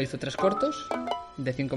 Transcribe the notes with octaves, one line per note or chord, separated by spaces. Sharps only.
D3 G#4 G5 D#6
E6
B3 E4
F5 B5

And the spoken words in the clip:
hizo tres cortos de cinco